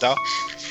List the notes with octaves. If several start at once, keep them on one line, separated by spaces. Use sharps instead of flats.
C#6